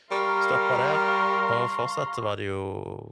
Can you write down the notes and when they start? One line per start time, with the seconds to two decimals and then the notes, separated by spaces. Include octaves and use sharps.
0.12 G3 A#4 F5 A#5 C6 C#6 F6
1.08 C#6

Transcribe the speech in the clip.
Stoppa der, og fortsatt var det jo